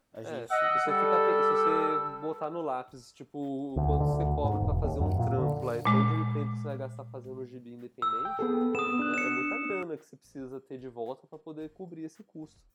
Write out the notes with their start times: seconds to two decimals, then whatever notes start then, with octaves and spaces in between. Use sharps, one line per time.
0.51 D#5 F#5 E6
0.88 G3 A4 E6
3.76 D2
4.00 D3
4.13 D2
4.44 G#2
4.60 E1
4.84 D#2
5.00 F#2
5.19 A#2
5.38 D3
5.85 A#2 G#3 D6
8.02 E6
8.25 G5
8.39 B3 G#4 A4
8.75 B3 D#6 E7
8.99 D4 F#6
9.14 C#7 E7